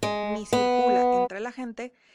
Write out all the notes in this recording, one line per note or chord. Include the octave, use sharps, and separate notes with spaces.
G#3
B3